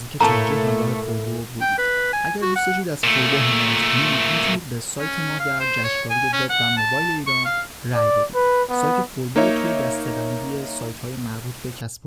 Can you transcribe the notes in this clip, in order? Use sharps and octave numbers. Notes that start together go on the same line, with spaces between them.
A2 A3 A#3 C#5 A5 A#5
G5
B4
G#5
F#4
F#5
A#2 A3
C#4
F5
C5
C#5
G#5
C#4
F#5
A5
C#6
F5
D5
B4
B3
A#3 D#4 C#5 E5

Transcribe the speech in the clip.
اینکه تا اینجا همراه فوربو بودید. اگر دوست داشتید از فوربو حمایت کنید می‌تونید به سایت ما در جشنواره وب و موبایل ایران رأی بدید. سایت فوربو توی دسته‌بندی سایت های مربوط به کسب